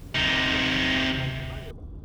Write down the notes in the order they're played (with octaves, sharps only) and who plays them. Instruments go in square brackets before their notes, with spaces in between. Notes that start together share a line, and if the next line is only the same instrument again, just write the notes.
[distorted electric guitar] C3 D#4